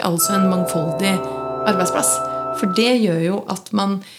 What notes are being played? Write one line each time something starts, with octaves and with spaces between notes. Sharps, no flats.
D2 C3 E6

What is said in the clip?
Altså en mangfoldig arbeidsplass. For det gjør jo at man